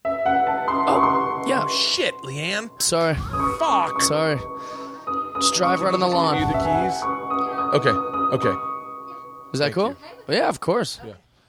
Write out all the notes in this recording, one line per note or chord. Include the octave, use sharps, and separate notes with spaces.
E5
F#5
A5
C6
C6
C#6
C6
D#6
C#6
C#6
C#6
D#6
D#6
C#6
A5
F#5
E5
G#5
F#5
C#6
D#6
D#6
D#6
D#6
C#6